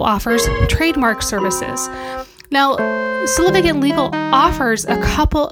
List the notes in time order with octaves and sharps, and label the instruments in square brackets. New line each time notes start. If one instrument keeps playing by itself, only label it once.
[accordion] E2 C#5 C6 [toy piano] A#4
[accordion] C4
[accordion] C4 [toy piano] F#4 B5 C6
[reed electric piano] A3 C#5 [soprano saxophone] C5
[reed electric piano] D#3 G3
[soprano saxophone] E4
D#4
[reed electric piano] F#3 G#3 C#4 [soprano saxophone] G#4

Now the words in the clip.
offers trademark services. Now, Sullivan Legal offers a couple